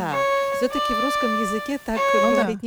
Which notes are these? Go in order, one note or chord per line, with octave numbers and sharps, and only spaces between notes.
C#5
D5
C#5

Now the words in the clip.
да, да. Все-таки в русском языке так ну, говорить да.